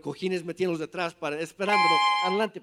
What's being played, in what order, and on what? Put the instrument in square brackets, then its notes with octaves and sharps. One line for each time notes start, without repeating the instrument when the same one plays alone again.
[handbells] G#5 D7 [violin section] C6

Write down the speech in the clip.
cojines metiéndolos detrás para esperándonos. Adelante,